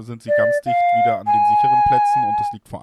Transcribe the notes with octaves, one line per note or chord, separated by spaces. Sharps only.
D5
F5
G#5